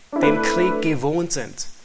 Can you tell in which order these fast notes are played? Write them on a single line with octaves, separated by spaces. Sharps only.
D4 E4 C4 B4 A3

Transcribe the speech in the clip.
den Krieg gewohnt sind.